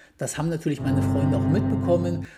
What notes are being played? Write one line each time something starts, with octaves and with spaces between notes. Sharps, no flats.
G1 C3